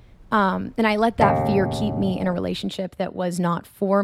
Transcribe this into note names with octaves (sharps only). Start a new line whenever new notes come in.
F1 D#2 A2 C#3